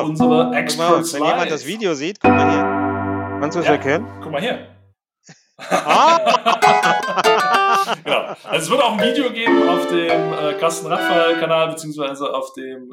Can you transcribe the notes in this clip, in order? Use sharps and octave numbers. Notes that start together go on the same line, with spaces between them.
B3
G2 B3 F#5 D#7
G#4 F#5 B5 C#6
B4 F#5 G#5
C5
E4 A4 F5 D#6
D5 F#5
G4
A#4 C5 D#5
C4 C#4 F4 A4 D5
G4 D#5 F5
E4 F#5